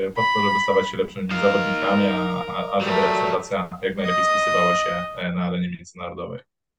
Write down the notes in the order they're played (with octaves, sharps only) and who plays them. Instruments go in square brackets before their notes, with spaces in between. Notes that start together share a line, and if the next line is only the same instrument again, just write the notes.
[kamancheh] B5
[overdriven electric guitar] D#4 F5 [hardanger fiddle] A#4
[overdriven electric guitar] F#3 G3 [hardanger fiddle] A3 A#4
[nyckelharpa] D#5 D#6